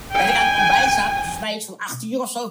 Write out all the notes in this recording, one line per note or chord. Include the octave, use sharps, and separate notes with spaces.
G5 G#5